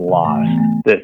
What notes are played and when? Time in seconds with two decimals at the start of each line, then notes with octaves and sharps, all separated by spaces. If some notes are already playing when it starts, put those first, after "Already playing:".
Already playing: B3
0.09 C#3 E3
0.24 G#2 A3
0.36 A3
0.41 E3
0.47 B3
0.58 A3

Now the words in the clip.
lost. This